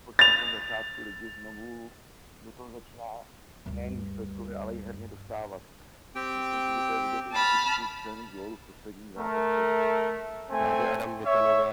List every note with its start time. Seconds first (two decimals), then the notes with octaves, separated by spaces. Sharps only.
0.19 A6 F7
3.66 D2 G2
6.15 C4 G4 G5
7.33 A5 B5 F6
9.17 A3 A#4
10.50 A3 C4 G#5
11.25 C#5 E5